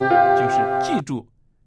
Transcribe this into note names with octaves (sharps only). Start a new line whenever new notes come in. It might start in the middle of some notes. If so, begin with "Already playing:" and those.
Already playing: C3 G4
F4